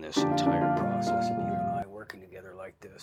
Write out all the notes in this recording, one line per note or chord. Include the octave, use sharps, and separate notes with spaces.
F2 D3 A#3 D4 G4
F4
F2 D3 A#3 D4
F4
A#2 G3 A#3 F4
A#2 G3 A#3 F4
F2 C3 G3 A#3
C3